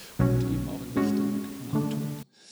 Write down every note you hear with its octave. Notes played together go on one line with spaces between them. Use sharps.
B1 B2 F#3 C#4
G#2 G#3 C#4 F#4
D3 A3 D4